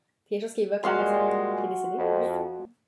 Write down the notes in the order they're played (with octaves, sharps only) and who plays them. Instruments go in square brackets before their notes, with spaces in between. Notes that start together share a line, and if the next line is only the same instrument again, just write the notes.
[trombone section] A#2 G3 G#3 [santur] F#4 F5 C6
[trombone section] F2